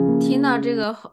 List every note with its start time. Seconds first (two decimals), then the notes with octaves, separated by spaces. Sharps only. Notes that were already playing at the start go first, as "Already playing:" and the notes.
Already playing: C#3 F3
0.08 A#3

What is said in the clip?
听到这个